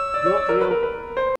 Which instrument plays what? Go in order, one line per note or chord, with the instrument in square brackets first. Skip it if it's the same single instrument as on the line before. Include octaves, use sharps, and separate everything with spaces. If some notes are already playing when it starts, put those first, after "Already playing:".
Already playing: [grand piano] C#5 [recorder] E6
[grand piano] D5
C#5
D5
A#4
B4
A#4
B4
C5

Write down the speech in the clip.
yo creo,